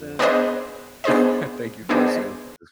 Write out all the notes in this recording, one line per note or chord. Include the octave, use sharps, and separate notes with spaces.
B3 D4 G#4 C5 D#5
B3 D4 G#4 C5 D#5
B3 D4 G#4 C5 D#5